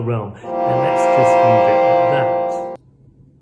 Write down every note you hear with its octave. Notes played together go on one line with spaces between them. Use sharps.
F3 G3 A#3 E4 F4 C5